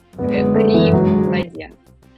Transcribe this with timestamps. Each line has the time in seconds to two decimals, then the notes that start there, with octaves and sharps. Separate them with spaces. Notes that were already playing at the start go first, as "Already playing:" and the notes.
0.17 F#2 D3 G#3 B3
0.37 B3
0.55 A3
0.74 E3
0.93 F#2 D3 F#3 G#3